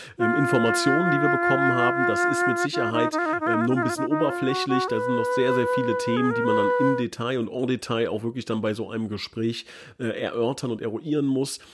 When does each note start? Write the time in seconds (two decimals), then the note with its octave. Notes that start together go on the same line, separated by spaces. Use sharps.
0.18 F4
2.73 F4
2.92 D#4
3.12 D#4
3.19 F4
3.26 D#4
3.33 F4
3.40 D#4
3.47 F4
3.54 D#4
3.61 F4
3.69 D#4
3.75 F4
3.83 D#4
3.89 F4
3.97 D#4
4.10 D#4
4.29 F4
4.49 F#4
4.69 F#4
4.88 B4
6.17 G#4
6.31 A#4
6.45 B4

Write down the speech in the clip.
ähm, Informationen, die wir bekommen haben. Das ist mit Sicherheit ähm, nur ein bisschen oberflächlich. Da sind noch sehr, sehr viele Themen, die man dann im Detail und en Detail auch wirklich dann bei so einem Gespräch äh, erörtern und eruieren muss.